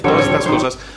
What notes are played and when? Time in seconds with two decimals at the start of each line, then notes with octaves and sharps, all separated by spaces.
0.04 D3 G3 C4 C#5
0.18 C#5
0.31 C#5
0.46 D#3 C5